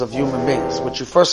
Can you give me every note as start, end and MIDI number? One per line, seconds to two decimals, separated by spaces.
0.13 0.96 40
0.13 0.96 48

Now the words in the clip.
of human beings, which you first